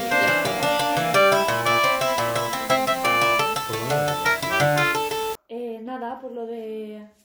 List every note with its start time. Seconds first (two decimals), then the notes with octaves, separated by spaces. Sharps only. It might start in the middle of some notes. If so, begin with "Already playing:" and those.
Already playing: A#3
0.11 D4 C5
0.28 E3
0.45 A#3
0.63 D4
0.79 A#3
0.97 E3
1.14 G3 D5
1.32 E4
1.48 A#2
1.66 E4 D5
1.84 C4
2.01 E4
2.18 A#2
2.36 E4
2.53 C4
2.70 C4 E5
2.87 C4 E5
3.04 A#2 D5
3.22 E4
3.39 A4
3.56 A4
3.73 A3
3.90 D3
4.08 A4
4.25 E4 A#4
4.42 E4
4.51 G4
4.60 D3
4.77 F4 A4
4.95 A4
5.11 A4